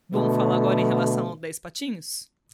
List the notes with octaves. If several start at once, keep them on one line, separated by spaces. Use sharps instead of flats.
B2 D3 A3